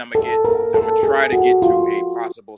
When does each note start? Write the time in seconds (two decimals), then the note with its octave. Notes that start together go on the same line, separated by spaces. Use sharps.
0.15 A4
0.45 A#4
0.74 A4
1.03 G#4
1.33 F#4
1.62 F4